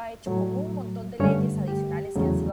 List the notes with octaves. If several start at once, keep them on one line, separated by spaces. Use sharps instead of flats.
A2 F#3 A3
G2 D3 A3 C#4 C#5
G4
E2 C#3 F#3 A3